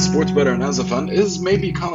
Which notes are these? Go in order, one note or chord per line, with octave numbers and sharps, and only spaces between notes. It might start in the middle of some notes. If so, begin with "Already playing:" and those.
Already playing: E2 C#3 E3 F#3
C#2 C#3 E3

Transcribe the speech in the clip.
sports bettor and as a fan is maybe kind